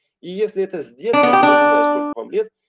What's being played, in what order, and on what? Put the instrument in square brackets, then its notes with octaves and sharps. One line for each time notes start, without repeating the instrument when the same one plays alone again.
[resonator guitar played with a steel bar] D4
B3
G4
D4